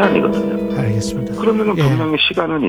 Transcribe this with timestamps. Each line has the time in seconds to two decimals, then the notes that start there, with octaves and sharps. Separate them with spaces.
0.02 G3 G#3 E4 A#4 B4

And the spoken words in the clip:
아니거든요. 알겠습니다. 그러면은 예. 분명히 시간은